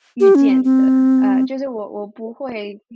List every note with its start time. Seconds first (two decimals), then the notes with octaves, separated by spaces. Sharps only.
0.20 G4
0.35 C#4
0.49 C4
0.64 C4